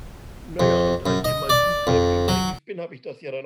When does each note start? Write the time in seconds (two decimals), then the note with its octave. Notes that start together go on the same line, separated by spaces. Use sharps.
0.60 F2
1.06 F#2
1.24 D#5
1.49 D5
1.87 F2
2.28 F#3